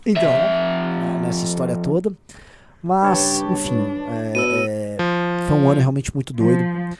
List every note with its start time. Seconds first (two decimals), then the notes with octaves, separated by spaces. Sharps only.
0.17 F2 E5
3.02 G2 C#3 G4 B4 C#5 A5
3.59 D4
4.35 B2 E6 D#7
4.99 F3
6.38 F3